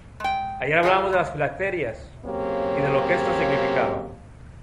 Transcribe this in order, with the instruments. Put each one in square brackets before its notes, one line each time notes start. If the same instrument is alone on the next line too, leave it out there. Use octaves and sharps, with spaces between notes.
[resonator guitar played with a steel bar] G#3 G5
F4 F#4 G#4 B4 D#5 F5
G#3
[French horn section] C#3 F#3 A#3 C4 G4 C#5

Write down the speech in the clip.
Ayer hablábamos de las filacterias y de lo que esto significaba.